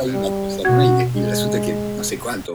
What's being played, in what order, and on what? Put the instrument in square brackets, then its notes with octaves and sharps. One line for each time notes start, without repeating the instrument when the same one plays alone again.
[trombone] G3
[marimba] B2 G#6 [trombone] F#4
[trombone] G#3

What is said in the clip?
ahí una cosa, ¿no? Y, resulta que no sé cuánto,